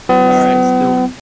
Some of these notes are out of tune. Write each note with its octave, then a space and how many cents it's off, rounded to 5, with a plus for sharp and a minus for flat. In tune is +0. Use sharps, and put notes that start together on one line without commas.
F#3 +35 B3 +40 F4 -35